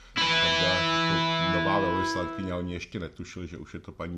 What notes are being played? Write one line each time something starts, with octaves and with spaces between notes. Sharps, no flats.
E4 B4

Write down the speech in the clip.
tak tam byla jako nová velvyslankyně a oni ještě netušili, že už je to paní